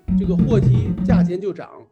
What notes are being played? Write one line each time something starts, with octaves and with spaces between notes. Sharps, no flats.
F#3
F3
D3
C#3
B2
F#2
F3
F#3
F3